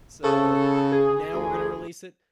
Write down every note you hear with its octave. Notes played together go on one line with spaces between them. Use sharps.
C#3 A4
G#4
D2